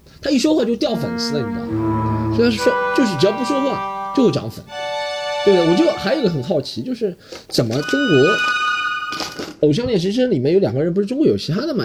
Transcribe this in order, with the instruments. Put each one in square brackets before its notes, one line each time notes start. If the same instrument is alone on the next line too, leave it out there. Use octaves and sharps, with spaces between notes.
[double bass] A#3
[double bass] D#2 A2 [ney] E4
[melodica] G3 [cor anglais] B4
[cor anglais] G4
[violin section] D5 F#5 A5
[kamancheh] D#6 F#6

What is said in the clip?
他一说话就掉粉丝了，你知道吗？所以他是说就是只要不说话就会涨粉，对不对？我就还有个很好奇，就是怎么中国偶像练习生里面有两个人不是中国有嘻哈的嘛？